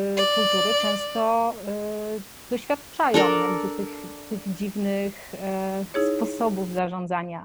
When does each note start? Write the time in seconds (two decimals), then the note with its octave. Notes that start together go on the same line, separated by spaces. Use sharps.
0.17 D5
3.14 D4 A4 A#4 D5
5.94 D#4 E4 G#4 C#5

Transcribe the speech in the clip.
kultury często doświadczają jakby tych, tych dziwnych sposobów zarządzania